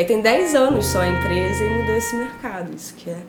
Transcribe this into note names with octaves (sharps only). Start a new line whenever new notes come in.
G#3
E2 C3 A#4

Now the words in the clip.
E tem 10 anos só a empresa e mudou esse mercado, isso que é.